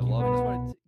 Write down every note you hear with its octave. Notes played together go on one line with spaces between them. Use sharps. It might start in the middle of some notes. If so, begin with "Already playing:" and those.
Already playing: C2 B2
B3